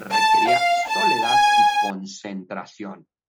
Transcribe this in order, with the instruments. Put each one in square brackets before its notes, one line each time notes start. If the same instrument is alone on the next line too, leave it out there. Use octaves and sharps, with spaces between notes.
[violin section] A5
F5
A5
G#5